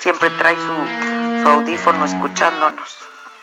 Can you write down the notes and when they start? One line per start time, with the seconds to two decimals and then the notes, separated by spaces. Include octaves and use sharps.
0.21 E3
0.86 A#3
1.73 F#2
2.38 F#4